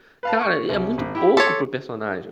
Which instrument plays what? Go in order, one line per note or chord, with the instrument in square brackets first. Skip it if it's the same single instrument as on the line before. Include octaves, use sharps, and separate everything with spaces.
[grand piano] B4 F5 A5
C#6
C2
G#1
E4 G4
[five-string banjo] A4 C#5 [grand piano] C6 D6 B6